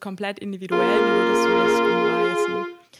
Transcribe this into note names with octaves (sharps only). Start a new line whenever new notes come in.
C#3 A#3 F4 G#4 A#4